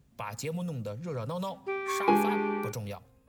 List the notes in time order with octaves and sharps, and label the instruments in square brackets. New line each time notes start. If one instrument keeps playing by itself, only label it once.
[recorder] G4
[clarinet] C#6
[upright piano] G#3 [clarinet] D4 [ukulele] G#5